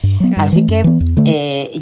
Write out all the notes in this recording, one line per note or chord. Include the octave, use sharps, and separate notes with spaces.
G2
F#3 B3
G2
E3 A3
F#2
E3 B3
E2
D3 A3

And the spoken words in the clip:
Claro. Así que eh,